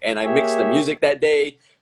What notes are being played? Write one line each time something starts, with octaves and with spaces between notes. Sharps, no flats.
A#3 G4 G#4 C#5 E5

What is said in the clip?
And I mixed the music that day.